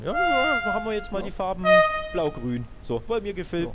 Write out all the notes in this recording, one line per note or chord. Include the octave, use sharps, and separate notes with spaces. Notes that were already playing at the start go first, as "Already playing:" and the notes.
F5
D#5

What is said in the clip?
Mhm. Ja, haben wir jetzt mal ja. die Farben blau-grün. So, weil mir gefällt, ja.